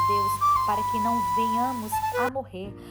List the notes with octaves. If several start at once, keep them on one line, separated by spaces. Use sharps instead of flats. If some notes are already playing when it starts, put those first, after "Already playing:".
Already playing: C6
D6
C6
B5
A5
A5
B4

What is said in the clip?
Deus, para que não venhamos a morrer,